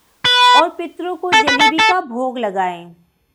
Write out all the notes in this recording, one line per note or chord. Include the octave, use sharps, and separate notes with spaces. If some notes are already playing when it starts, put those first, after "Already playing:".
B4
A4
B4
A4
A4